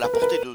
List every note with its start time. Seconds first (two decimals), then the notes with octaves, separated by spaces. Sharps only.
0.04 B4
0.14 A#4
0.22 B4